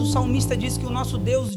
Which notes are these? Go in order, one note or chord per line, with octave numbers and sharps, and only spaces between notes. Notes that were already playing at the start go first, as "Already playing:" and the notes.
Already playing: G#2 D4
A1
A1
A1
A1
G#2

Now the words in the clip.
o salmista diz que o nosso Deus,